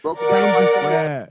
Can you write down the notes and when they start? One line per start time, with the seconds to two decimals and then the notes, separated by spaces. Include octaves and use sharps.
0.19 A#4 D5 F#5